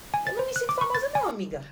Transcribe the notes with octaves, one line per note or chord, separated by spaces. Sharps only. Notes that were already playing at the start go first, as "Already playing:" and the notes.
G#5
A6
C5
F#6
D6
C#6
A6
G#5